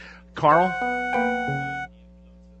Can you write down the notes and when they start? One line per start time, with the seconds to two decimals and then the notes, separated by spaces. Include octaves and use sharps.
0.51 C5 F#5
0.81 B3
1.13 A#3 B4 G5
1.48 C#3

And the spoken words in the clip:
Carl?